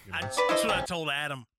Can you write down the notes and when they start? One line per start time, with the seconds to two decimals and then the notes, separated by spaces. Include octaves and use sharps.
0.22 C3
0.37 B4 D5
0.49 E4 A4 C5 D#5
0.69 C3 C#4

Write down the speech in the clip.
You know? That's, that's what I told Adam.